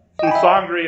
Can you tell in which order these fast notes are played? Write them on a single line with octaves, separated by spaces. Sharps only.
D#5 G5 G#5 B5 E5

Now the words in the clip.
su sangre